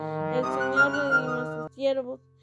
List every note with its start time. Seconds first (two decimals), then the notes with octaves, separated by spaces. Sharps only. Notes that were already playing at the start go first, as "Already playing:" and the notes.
Already playing: D#3
0.42 C3 D#6
0.60 F#6
0.76 C#3 F6
0.93 F#6
1.10 D#3 F6
1.27 D#6